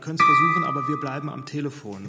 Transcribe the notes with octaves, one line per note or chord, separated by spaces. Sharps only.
D6 D#6 B6 D7